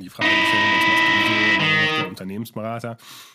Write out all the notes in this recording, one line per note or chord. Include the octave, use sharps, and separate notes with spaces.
D#4 E4
D#3